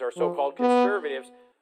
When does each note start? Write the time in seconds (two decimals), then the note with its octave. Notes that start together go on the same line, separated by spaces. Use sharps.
0.18 F3
0.60 B3